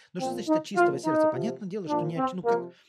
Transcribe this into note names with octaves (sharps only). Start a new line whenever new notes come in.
A#2 F3 C4
D#4
A#2 F3 F4
D#4
C3 F3
A#2 F3 D4
C4
C3 F3 A#3